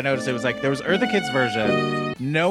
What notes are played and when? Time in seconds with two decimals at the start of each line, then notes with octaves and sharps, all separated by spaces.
0.12 A3 C4 D#4 D5
0.88 A3 C4 D#4 F#5
1.64 D3 G3 A#3 F#4 A#4 D#5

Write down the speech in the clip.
noticed it was like there was Eartha Kitt's version, no